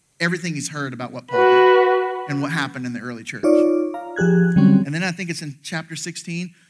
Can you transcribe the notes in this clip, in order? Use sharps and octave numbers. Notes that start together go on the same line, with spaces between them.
F#4 B4
D#4 F4 C#5 D5
F5 A#5
F3 G4 G#4 F#6 G#6
D3 F#3 G3 C4 C#4